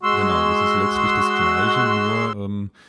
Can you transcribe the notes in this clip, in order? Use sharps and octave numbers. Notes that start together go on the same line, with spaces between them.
G#3 F#4 C6 E6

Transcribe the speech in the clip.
Genau, das ist letztlich das Gleiche, nur ähm,